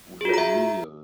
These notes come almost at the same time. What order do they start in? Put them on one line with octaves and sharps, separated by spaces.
G#4 F#4 F4 A#5 E5